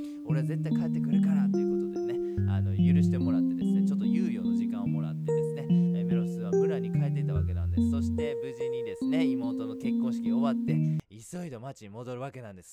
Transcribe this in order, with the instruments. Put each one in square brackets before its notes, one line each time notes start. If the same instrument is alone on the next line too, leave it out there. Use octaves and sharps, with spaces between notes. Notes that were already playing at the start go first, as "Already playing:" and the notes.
Already playing: [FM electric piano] D4
D#3
A#3
G3
F4
F4
G2
F3
C4
G3
A#3
A#3
D#3
A#4
F3
F3
G4
D3
F2
A#3
A#4
A#4
C4
C4
A#3
A#3
D#3